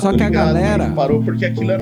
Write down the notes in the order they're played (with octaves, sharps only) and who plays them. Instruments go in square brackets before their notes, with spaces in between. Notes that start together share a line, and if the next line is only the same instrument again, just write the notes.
[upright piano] G3
[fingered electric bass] D#2 D3 A3 [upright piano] F3
[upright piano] F3
D#3
[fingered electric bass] A#2 A3 C4
[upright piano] A2